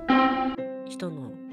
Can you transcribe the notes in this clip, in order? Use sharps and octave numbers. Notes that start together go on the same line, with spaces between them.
C4